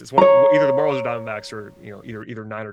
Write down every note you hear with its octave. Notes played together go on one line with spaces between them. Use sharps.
C#5 A#5